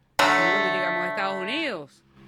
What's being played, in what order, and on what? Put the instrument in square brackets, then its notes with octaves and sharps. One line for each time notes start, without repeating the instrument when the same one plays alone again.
[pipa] D3 F#3 A3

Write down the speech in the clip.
cuando llegamos a Estados Unidos.